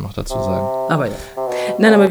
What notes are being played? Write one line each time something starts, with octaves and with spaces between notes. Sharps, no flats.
C3
C3
B2
C#3